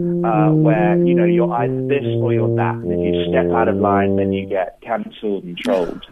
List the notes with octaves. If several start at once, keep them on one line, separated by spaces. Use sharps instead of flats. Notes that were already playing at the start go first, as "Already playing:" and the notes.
Already playing: F3
D#3
F3
C3
A#2
F2
F2
G2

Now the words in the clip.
uh, where you know you're either this or you're that, and if you step out of line, then you get cancelled and trolled.